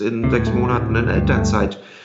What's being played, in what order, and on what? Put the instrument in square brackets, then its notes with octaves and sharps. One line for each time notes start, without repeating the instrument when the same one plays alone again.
[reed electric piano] D2 [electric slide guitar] C3
[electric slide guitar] A2
[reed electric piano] A3
[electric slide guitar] G2
[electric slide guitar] A2 [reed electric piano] C3
[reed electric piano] D2
[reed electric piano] D2 [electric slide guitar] G2
[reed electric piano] A3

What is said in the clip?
in sechs Monaten in Elternzeit.